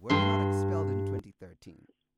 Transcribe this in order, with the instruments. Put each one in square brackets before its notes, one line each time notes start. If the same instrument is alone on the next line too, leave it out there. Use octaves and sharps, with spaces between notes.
[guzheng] G2 C6